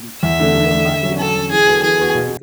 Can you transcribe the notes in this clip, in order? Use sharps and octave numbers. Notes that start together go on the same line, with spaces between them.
E2 E5
D3 A3 D4
E2
D3 A3 D4
D3
F#3 C#4
D3 A4
F#3 C#4
E3 G#4
B3 F#4 A4
E3 G#4
B3 F#4 A4
B2